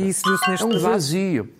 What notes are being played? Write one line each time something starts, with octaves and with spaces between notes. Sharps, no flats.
C6 D6 D#6 F#6
F#5 C#6 G6 F7
A#4 G7